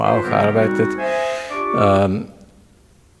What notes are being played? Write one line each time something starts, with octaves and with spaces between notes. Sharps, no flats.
F4 B4 C5
C#3 F#3 G3 B3 G4 A#4
G3 C4 D#4 F#4
C5 D#5 E5 G#5
D4 F4 G4 D5 C#6 D6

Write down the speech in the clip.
auch arbeitet. Ähm,